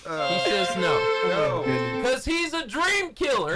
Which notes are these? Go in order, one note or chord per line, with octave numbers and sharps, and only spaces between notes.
C5 F5
A4 C5
C4 A4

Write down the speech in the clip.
He says no. No. Oh. Because he's a dream killer.